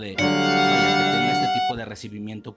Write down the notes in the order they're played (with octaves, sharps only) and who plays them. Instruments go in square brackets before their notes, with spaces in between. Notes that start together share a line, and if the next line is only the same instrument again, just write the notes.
[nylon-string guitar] D3 F#3 A3 [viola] G3 F5 [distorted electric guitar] F#5